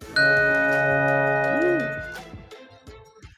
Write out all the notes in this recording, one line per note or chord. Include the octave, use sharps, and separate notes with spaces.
C#3 D#5 F#6 G6